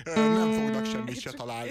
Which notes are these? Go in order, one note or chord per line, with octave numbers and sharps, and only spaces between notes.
A3